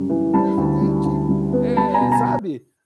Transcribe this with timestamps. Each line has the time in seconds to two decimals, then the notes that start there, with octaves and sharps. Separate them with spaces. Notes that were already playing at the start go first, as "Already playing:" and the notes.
Already playing: F#2 C#3 G3
0.10 E3
0.33 G3 A5 B5
0.57 D2
0.81 G3
1.05 D2
1.29 G3
1.53 B3
1.77 G3 A5 B5
1.94 G#5 A#5
2.01 B2
2.12 G#5 A#5